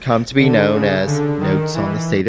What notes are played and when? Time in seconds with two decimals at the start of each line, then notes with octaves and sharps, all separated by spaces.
0.39 D3
0.72 C#3
1.06 D3
1.40 D#3
1.74 E3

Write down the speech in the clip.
come to be known as Notes on the State